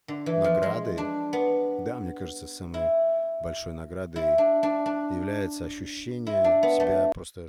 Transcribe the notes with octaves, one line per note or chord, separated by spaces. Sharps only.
D3
E3
F3
G#3
D4
B3
E4
E4
D4
D4
D4
E4
D4
B3
A3